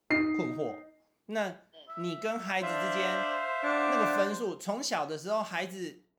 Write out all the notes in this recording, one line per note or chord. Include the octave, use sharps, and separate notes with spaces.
D#4 C7
E5
D4 C5 E5 F5
D4 F#5 D6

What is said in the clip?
困惑。那你跟孩子之间那个分数，从小的时候，孩子